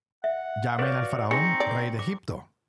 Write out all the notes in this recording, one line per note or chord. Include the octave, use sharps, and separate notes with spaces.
E5 F#5
F#4 B4 C#5 D5 F5
G#3 C4 D#4 A#5 C#6
D5
D6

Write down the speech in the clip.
Llamen al faraón, rey de Egipto.